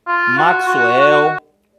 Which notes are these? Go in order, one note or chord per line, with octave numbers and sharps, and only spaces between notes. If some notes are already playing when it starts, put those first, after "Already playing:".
F4
F#4
F#4
F#4